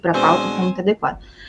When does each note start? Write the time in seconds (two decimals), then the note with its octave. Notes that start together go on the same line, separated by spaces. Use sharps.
0.14 B2 G#3 C4 D4 C5 G#5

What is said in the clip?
para a pauta foi muito adequado.